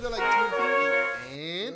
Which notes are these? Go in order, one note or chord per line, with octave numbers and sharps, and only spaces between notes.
G#3 C4 F#4 A#4
C4 F#4 A#4 C#5
C4 F4